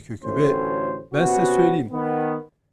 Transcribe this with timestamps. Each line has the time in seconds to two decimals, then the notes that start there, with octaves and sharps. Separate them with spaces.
0.23 A1 D2 A2 C#4 C5
1.14 C3 B3 C#4 F#4
1.91 D#3 B3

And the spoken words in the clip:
kökü ve ben size söyleyeyim.